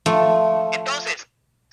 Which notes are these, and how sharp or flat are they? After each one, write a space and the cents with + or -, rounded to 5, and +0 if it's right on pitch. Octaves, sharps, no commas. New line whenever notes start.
F3 +0 A3 +0